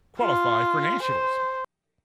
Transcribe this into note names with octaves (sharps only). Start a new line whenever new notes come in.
F4
C5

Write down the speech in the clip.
qualify for nationals.